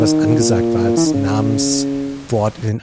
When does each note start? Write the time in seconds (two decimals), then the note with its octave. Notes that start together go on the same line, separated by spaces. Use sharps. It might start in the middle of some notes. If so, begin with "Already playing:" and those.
Already playing: D#3
0.39 A#2
0.96 E3
1.06 D#3
1.14 C#3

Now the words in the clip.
was angesagt war als Namenswort in den